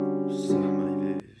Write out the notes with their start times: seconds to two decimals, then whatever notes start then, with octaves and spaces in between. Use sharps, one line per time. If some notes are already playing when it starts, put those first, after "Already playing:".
Already playing: D3 G3 C#4 F#4
0.49 D3 G3 C#4 F#4